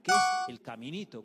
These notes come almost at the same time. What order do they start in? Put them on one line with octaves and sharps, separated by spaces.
F#5 D6 C#6